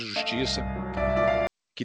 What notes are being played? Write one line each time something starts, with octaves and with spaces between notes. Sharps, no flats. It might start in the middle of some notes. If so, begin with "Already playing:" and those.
A3 D#5 F5
C2
C2
F#3
C2 D5 E5
A#2 D5 E5
F5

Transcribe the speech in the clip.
de justiça, que